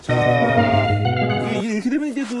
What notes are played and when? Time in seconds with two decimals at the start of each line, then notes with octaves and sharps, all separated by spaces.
0.09 B2 D#5
0.26 B2
0.42 A#3
0.49 D#5
0.57 G#2 F5
0.73 G#2
0.90 G#2
1.05 B2 F#5
1.17 F5
1.21 G#3
1.30 F#5
1.37 B2